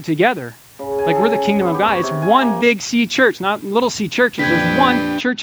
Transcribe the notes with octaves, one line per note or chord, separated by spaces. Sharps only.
C#3
G#5
A4
G#5
B3
G4
C#5
C3
G#5
A#3
F2 A#2 D4 G4 B4 G5 G#6 B6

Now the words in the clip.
together. Like we're the kingdom of God. It's one big C church, not little C churches. There's one church